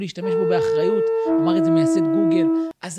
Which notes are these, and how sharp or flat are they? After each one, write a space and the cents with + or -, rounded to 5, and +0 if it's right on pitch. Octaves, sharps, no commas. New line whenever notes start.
A4 +40
E4 -20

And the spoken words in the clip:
להשתמש בו באחריות, אמר את זה מייסד גוגל. אז